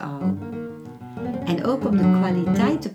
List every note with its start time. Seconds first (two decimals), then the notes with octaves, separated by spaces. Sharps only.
0.20 G2 F#3
0.37 D#3 A#3
0.52 D#3 A#3
0.69 D#3
0.85 B2
1.01 B2
1.17 E2 A#3
1.25 B3
1.33 B2 C4
1.42 C#4
1.49 D3
1.65 D3
1.81 F2 G#3
1.93 G3
1.97 D3
2.03 F#3
2.13 C3
2.30 D#3
2.46 D2 F#3
2.54 G3
2.61 C3 G#3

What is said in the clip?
al. En ook om de kwaliteit te